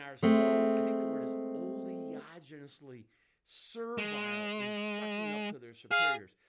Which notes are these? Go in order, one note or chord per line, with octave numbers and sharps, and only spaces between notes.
G#3 A3 C4
G#3
G#4 F5